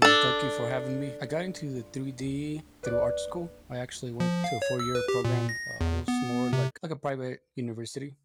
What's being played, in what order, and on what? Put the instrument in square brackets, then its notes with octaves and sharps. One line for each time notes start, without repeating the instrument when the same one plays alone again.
[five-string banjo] D4 A4
[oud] B4 D5
[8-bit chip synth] F3
F5
C#5
E6
B4
G4
A#2
A#6
E2
B3
C3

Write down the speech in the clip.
Well, thank you for having me. I got into the 3D through art school. I actually went to a four-year program. Uh, it was more like like a private university.